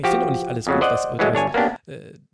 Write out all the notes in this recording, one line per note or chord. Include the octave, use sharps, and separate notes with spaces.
F3 F#4 G4
F2 C#3 F#3
C5 D5 D#5 F#5
E3 F#3 G#3 A3
G1 D4 C#5 G#5
A#3 B3 C#4 D4 G4